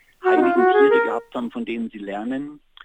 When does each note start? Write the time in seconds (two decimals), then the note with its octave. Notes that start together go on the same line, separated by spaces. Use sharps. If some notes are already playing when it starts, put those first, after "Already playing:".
0.25 F#4
0.36 D#4
0.41 F4
0.57 F#4
0.73 G#4
0.90 A#4